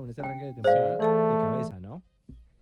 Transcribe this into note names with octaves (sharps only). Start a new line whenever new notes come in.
C#4 G5
G#4 C5 D5 F5
E3 A3 A4 A5